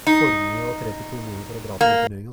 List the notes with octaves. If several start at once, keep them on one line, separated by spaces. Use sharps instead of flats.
D#4
A#3